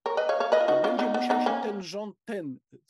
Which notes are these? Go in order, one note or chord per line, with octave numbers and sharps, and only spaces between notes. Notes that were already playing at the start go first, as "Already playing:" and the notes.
A#4 C#5
B4 D#5
C#5 F5
C#5 F5
B4 D#5
F4
D#4 F#4
C#4 F4
B3 D#4
B3
B3 D#4
A#3 C#4